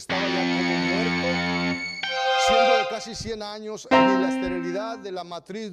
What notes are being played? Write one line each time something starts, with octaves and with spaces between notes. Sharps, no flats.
F2 C#7
C5 F5 G5 D#6
C4 C5 E5 A#5